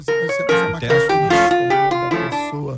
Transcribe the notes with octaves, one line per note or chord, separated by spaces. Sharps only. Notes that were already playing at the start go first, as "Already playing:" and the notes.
C#3 A#4
C#5
F3 A3 C#4 A#4
C#3 A#4
G4
F3 A3 C#4 F4
F4
C#3 G4
F4
F3 A3 C#4 E4
D4